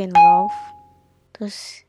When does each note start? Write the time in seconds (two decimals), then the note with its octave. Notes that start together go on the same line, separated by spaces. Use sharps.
0.15 G#5